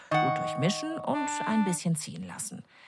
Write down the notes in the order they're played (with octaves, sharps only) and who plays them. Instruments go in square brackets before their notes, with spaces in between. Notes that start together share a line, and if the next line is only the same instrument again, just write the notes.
[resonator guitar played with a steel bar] D#3 F#5 [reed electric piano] D#5 C#6
[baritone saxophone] D4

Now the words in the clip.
Gut durchmischen und ein bisschen ziehen lassen.